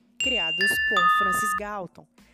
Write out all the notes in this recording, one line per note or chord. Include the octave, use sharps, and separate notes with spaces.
F7
A6
D#6